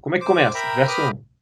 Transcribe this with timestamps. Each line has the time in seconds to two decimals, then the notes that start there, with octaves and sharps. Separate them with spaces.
0.21 C5 D6
0.54 A#4 E5 G5 A#5 B5
0.87 B4 G5 B5 D6 D#6 F6